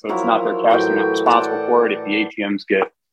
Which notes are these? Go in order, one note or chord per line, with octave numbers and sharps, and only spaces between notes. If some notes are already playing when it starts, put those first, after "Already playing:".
F3 F#3 E4 A#4
A2 E3 F#3 G5
A4 D5 F#5 G5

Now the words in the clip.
So it's not their cash. They're not responsible for it. If the ATMs get,